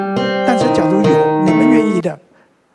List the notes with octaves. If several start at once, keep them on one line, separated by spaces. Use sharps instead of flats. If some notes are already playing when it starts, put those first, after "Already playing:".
Already playing: G3
C4
D#3
D#3
A3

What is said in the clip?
但是，假如有你们愿意的，